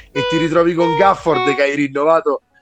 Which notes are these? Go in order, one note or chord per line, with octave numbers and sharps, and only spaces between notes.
B4
A#4
F#4